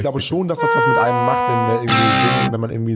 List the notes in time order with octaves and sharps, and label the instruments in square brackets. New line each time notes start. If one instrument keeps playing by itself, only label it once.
[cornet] A#4
B3
[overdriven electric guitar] C2 C4 [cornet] G5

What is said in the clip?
glaube schon, dass das was mit einem macht, wenn man irgendwie singen, wenn man irgendwie